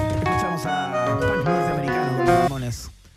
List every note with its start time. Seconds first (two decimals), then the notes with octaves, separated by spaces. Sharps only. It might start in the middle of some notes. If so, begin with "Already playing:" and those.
Already playing: D#4
0.26 F#4 G#5
0.65 F#2 F#5
0.93 D#5
1.07 C#3
1.20 B4
1.46 F3 G#4
1.87 B3 F#4
2.18 F4
2.27 F3 F#4